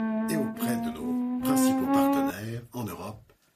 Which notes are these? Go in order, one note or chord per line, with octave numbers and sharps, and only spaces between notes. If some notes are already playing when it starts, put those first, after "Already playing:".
Already playing: A3
A#3
B3
C4
C#4